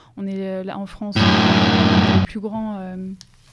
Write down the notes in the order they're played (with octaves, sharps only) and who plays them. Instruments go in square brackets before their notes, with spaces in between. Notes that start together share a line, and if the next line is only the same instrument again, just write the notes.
[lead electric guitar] F#2 A2